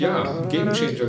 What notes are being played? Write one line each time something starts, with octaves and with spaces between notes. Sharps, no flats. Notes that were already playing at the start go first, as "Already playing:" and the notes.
F#3
E3
C#3
E3
F#3
G#3
G#3
A#3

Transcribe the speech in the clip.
ja ein Gamechanger